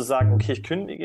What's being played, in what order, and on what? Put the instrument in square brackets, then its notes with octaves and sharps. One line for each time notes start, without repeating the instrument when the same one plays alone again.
[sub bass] G#2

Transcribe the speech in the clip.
sagen, okay, ich kündige